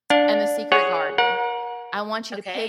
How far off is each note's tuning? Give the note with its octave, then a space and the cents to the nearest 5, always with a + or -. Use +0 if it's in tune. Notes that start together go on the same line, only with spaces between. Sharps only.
D4 -10 F5 +40
G#4 +0 C#5 +0 F#5 +0
A#4 +30 F#5 -30